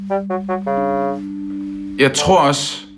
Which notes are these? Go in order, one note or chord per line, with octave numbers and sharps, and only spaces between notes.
G3
F#3
F#3
C#3
D3